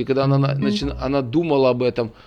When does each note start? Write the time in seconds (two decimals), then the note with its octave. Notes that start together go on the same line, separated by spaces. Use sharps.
0.23 C#3
0.62 G#3
0.83 B1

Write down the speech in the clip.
И когда она, начи, она думала об этом,